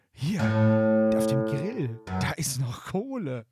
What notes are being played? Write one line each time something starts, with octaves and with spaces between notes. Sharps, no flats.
A2
F#2